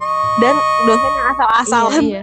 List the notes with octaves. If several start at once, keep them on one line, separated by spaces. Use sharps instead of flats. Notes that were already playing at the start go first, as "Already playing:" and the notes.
D#5 C#6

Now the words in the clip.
dan dosen yang asal-asalan Iya, iya.